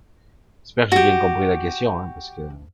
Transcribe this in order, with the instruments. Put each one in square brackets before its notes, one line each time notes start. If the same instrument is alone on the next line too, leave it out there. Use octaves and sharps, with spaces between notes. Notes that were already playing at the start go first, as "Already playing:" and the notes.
[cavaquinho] F#4 G4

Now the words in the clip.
J'espère que j'ai bien compris la question, hein, parce que